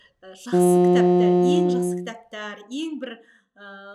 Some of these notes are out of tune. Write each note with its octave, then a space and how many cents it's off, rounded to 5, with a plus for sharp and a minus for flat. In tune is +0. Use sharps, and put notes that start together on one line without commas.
F3 +35